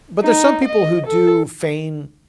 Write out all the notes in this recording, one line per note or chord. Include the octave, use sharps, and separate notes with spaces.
D#4
D#5
A4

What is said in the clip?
But there's some people who do feign